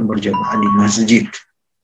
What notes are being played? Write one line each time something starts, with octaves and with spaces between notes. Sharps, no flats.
B5
C#6
C#6
C#6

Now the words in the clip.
berjamaah di masjid.